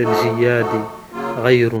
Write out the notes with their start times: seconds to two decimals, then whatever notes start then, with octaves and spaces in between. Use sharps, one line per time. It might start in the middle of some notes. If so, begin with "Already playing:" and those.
0.03 F3 A3 D#4 F#4 A4
0.58 F3 A3 D#4 F#4 A4
1.12 C#3 F#3 A#3 F4